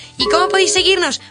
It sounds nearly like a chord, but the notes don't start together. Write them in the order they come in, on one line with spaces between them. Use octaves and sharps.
F#4 G#4 C#5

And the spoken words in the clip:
¿Y cómo podéis seguirnos?